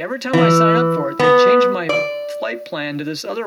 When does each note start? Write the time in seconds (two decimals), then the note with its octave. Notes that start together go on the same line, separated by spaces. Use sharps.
0.33 E3
1.20 B3
1.89 D5